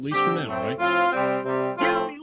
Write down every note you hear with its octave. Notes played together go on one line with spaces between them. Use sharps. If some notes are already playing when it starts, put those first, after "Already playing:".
D3 G3 C4 G4
A2 A3 C4
A2 F3 C4 F4
C3 G3 C4
C3 G3 C4
A2 F3 A3 C4 F4